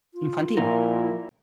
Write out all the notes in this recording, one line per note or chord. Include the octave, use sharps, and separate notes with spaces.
F4
A#2 F3 E4 A#4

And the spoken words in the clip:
infantil.